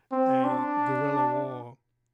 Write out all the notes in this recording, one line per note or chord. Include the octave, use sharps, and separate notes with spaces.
C4
D4